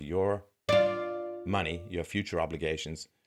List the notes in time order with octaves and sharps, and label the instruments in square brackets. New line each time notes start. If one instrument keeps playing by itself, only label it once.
[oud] F4 D5